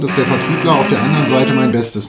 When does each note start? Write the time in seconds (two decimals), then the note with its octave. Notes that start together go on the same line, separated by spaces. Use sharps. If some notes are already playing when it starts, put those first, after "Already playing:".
0.08 F#2
0.26 C3 F#3
0.73 G3 G#3
0.96 G2
1.15 A#2 D#4
1.29 A3